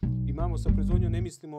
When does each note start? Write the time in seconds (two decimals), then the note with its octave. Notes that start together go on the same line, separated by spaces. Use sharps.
0.03 B1
0.39 A1
0.66 G1 G3
0.91 A1 F2